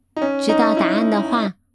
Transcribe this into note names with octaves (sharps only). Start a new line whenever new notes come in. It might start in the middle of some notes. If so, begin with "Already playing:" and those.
D#4
C#4
D#4
E4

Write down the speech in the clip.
知道答案的话，